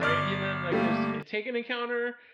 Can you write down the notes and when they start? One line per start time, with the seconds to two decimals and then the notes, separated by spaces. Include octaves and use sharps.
0.01 G1 D5 F6
0.72 G3 A3 A#3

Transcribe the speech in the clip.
right? And then like there's a take an encounter